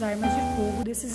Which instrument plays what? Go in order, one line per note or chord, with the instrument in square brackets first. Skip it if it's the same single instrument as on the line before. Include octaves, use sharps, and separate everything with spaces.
[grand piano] E2 G5